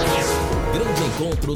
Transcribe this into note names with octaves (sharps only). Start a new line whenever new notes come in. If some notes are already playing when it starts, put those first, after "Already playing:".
Already playing: C#2 C#3 E3 B3 E5 G#5
A#4 C#5
G#4 B4
A#4
G#4 B4